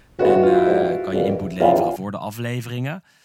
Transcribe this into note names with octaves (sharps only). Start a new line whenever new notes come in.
D2 C#3 E3 G#3 B3 F#4
F#4
F4
E4
G#2 E3 G3
C#2 B2 G3 A#3
E2 C#3 E3 G#3 C4 F4